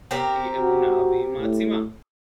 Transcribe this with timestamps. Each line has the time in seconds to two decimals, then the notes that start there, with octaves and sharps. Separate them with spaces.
0.11 C4 G4 A#4
0.58 F#4
1.39 A2